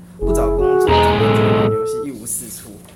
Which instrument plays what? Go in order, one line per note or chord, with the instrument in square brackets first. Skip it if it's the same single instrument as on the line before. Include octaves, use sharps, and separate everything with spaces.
[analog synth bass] F#1 [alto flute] E4 [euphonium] G#4
[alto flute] F#4
[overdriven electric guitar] B1 G#3 [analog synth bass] E2 [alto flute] A#5
[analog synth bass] A2 [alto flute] A4